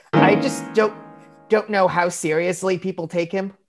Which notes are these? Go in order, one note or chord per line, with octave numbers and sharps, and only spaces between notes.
D#3 E3 G#3 A#3 C#4 D#4